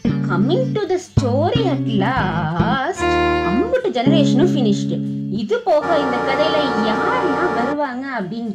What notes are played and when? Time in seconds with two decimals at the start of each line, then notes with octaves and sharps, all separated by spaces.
0.05 C#3 G3 A#3
1.17 G#2
1.55 C3 C4 C#4
2.16 G#1 A#2
2.59 A#1 E3 G#3 A3
2.97 D#2 F4
4.06 C#3 G#3 C#4
5.82 F2 D3 F#3 C#4 A#4 D5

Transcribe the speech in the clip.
Coming to the story at last அம்புட்டு ஜெனரேஷனும் ஃபினிஷ்டு இது போக இந்த கதையில யாரெல்லாம் வருவாங்க அப்படின்னு